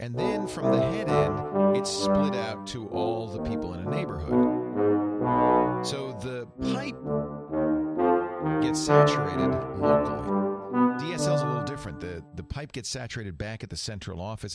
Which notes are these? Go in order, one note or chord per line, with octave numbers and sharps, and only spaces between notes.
B1 B2
C2 C3
D2 D3
G2 G3
G2 G3
F2 F3
D#2 D#3
D2 D3
B1 B2
G#2
B1 B2
C2 C3
D2 D3
D#2 D#3
F2 F3
D#2 D#3
D2 D3
C2 C3
D2 D3
G2 G3
B2 B3
D3 D4